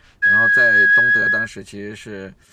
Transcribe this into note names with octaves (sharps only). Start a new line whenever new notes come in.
G#6